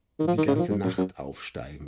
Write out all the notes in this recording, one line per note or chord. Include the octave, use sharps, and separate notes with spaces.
D#3
F3
D#3
C#3
D#3
F3
G#2
F#2
F#2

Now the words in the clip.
die ganze Nacht aufsteigen.